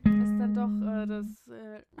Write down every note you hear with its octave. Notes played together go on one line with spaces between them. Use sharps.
G#3